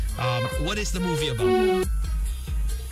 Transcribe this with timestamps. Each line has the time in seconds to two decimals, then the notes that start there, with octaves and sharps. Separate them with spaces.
0.15 C5
0.96 A#4
1.37 F#4